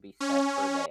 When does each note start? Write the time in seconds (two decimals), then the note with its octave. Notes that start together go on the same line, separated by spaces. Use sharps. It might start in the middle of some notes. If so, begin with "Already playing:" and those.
0.20 C#4